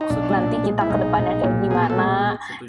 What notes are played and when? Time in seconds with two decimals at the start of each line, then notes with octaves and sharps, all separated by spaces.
0.01 D#4
0.10 B1 D4
0.36 A#2
0.64 G#3
0.81 E4
0.90 B1 D#4
1.17 B1
1.43 A#2
1.70 B2 G#4
1.90 A4
1.98 G#3